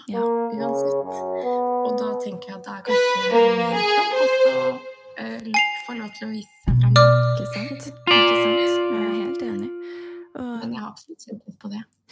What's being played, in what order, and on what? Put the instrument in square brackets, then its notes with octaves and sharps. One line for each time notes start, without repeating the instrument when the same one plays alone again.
[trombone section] A#3
C#3
F#2
B3
[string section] B4
A#3
G#4
C5
[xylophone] G#5 C7 F7
[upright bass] B2
[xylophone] D5 D6 F6
[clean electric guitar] F4 D5